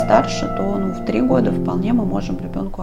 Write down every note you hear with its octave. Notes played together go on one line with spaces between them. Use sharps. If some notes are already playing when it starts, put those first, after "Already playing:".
Already playing: A#2 F3 E5 F5
E5
C3 F3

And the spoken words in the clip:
старше, то ну, в 3 года вполне мы можем ребенку